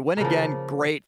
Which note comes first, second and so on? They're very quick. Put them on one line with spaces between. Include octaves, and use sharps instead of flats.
A#3 C#3 F3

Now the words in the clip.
win again, great,